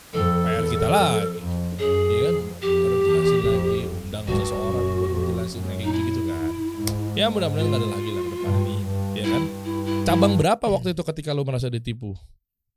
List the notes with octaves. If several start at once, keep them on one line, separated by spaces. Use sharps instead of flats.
F2 A4
E2
F2
F2
F#2 G#4
F2
F2 G4
E2
F2
G2 F#4
F#2
F2
F#2
D#4
E4
G#2
F4
G2
G2
G2 E4
E4
E4
E4